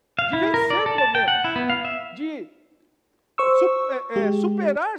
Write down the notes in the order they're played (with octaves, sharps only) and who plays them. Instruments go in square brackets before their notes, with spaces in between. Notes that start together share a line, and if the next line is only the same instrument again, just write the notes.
[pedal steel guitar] F5
E4
A#4
D5
A4
A5
G5
F#5
E4
B3
F5
E5
[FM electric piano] C5 C#6 E6
G#3 G4